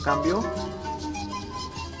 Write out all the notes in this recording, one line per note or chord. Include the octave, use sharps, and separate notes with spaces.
D5 D#5 F5 F#5 B5 C#6
F#4 D#5 G5 E6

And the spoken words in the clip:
cambio?